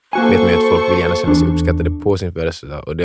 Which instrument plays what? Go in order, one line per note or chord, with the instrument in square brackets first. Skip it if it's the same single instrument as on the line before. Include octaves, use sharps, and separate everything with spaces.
[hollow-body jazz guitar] A#3 F#4 G#5 [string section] A4 C5 C#6
[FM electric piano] E2 [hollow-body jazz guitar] D4